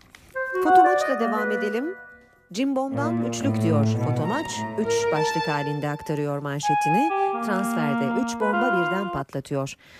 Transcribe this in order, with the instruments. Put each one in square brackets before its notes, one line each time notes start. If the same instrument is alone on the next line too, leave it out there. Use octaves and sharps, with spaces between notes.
[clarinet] C5
F#4
F#5
D5
D#5
A#3
B4
[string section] A#2
A2
B2
A#5
A2
A#4
A5
[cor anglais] G#5
G4
A#3
B4
F4